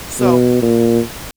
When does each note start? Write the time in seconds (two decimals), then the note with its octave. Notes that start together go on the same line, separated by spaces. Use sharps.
0.20 B2
0.62 A#2